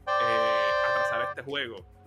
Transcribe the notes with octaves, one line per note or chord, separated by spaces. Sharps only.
C5 D5 G5